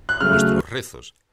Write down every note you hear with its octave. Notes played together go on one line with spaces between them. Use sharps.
F#6
C#3 F#3 A3 F6